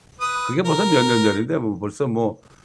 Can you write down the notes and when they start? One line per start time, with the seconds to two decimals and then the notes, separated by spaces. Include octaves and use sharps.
0.20 B4 D#6
0.65 A#4